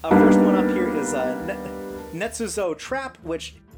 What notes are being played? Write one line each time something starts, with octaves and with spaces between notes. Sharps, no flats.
G3 A#3 B3 D4 D#4